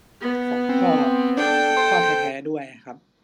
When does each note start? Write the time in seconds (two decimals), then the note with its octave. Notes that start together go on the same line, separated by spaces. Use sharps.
0.21 B3
0.69 C4
1.37 D4 A4 G5
1.77 C5